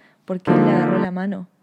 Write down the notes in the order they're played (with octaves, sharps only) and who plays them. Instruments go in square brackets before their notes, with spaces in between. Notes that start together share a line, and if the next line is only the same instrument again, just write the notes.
[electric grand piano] D3 F3 A#3 D#4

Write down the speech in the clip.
porque él le agarró la mano